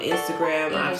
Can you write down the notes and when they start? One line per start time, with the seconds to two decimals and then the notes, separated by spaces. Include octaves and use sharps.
0.11 A4 D5 F#5 C#6 A6 G7
0.41 A5 A#5 C6
0.73 C#3 A#6 F7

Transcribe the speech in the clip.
Instagram, It I've